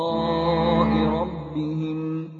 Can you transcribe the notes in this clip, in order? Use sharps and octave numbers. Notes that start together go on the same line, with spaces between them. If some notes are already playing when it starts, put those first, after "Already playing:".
D2 E3